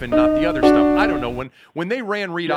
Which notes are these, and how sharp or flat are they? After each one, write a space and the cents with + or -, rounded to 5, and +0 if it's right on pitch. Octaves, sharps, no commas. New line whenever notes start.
D#4 -25 D#5 +0
D4 +5 F#4 +0